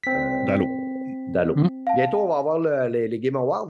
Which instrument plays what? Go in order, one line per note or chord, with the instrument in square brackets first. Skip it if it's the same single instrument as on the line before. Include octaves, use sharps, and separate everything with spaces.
[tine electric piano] C4 B6
[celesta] F5 A5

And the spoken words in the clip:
Dalo. Dalo. Mm. Bientôt, on va avoir le, les, les, Game Awards.